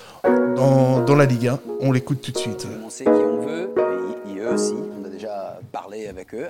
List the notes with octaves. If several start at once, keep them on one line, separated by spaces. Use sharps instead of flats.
B3 F#4 A#4 C#5 F#5
F4 A#4 D#5 F#5
A#3 F4 G#4
F#4 A#4 D#5
A#3 D#4 G#4 B4 D#5
F#4 A#4 D#5
G#3 D#4 F#4 A#4 D#5